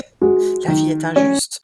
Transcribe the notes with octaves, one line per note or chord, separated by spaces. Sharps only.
G#3 F#4
D#3
C#4